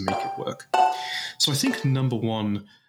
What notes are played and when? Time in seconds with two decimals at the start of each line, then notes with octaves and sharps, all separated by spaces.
0.08 G5
0.74 F#5 A5
1.66 A4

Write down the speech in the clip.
make it work. So I think number one,